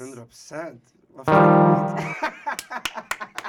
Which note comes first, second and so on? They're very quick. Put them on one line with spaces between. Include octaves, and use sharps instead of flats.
D#3 G3 F3